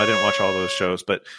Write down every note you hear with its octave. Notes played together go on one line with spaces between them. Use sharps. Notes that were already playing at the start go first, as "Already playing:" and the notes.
Already playing: C#5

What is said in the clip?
I didn't watch all those shows, but